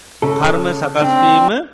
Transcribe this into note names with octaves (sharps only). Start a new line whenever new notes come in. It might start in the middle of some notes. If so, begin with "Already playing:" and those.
C#3 A4
C4 D4